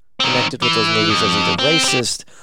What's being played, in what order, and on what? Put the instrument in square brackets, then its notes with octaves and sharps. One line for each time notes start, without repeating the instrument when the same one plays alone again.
[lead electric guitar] D#3 C4
E3
F2
C4
C4 G4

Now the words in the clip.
connected with those movies as either racist,